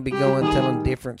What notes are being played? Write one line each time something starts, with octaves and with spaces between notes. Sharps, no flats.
G3 G4
G3
D#3 G#4
G3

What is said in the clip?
be going telling different